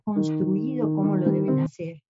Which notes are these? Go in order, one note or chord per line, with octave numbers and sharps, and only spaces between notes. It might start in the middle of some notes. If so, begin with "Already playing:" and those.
D#3
D#3
D#3
G3
C4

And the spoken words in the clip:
construido cómo lo deben hacer